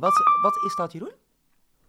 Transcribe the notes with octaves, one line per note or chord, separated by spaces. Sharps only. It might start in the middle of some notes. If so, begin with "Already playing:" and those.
D6
D#6
D6